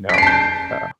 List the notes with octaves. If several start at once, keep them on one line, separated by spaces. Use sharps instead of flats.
A5 G6 B6 C7 D7